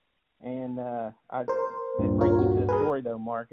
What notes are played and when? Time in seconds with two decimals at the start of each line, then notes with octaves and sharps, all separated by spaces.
1.48 A#4 C5
1.99 D2 G2 A#2
2.21 F4 A#4 C#5
2.39 F#4
2.69 G#4 A#4 B4 G#5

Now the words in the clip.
and uh, I that brings me to a story though, Mark.